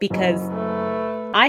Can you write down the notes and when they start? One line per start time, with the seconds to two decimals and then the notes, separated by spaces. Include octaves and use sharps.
0.10 F#1 F#2 D#5
0.48 A3 B4